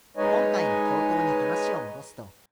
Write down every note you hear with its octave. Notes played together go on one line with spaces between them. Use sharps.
G#3 D#4 B4 C#5 D#5 G#5